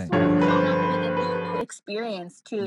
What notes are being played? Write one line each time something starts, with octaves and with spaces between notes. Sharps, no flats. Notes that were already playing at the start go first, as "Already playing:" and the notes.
G2 D3 F3 C#5
B4
C5
C5
B4